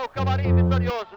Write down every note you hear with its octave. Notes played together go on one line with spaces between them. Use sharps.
F#2
F2